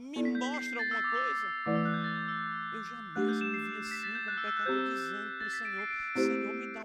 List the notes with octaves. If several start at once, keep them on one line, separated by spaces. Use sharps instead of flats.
B3 E4 A4 D5
B6
G6
B6
C7
C7
A6
E6
D6
E6
E3 A3 E4 B4 D5 D6
E6
F#6
G6
A6
G6
E6
A3 D4 G4 F#6
G6
E7
C7
B6
A6
G6
F#6
E6
E6
F#6
C4 G4 C5 G6
A6
B6
D7
C7
D7
D7
A3 C4 E4 G4 C5